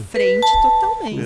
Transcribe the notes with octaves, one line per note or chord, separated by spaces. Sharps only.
B4
A5